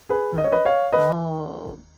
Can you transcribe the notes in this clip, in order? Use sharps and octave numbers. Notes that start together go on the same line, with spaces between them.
G#4 B4
D#5
C#5
B4 D#5
C#5 F5
B4 D#5